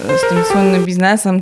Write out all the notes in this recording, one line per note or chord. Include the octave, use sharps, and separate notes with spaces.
C5
A#4
A4
G4